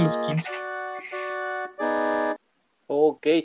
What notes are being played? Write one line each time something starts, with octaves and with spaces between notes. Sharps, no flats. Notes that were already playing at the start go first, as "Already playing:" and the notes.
Already playing: A#3 F4 G#4 D#5
F#4 D5 F#5
F#4 D5 F#5
B3 D#4 G#4 D5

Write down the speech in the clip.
los 15. Ok,